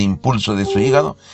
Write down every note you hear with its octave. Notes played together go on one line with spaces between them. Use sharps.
G4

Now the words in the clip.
impulso de su hígado